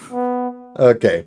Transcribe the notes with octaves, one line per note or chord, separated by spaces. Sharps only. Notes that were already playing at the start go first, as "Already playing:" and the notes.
B3